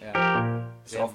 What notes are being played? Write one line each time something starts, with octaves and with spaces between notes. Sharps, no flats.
F3 G4 A#4
A#2